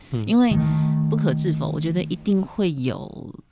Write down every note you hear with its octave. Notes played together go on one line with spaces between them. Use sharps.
D#3 A3